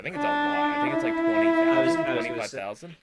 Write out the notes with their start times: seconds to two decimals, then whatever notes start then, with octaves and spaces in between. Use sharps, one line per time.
0.17 D4
0.91 E4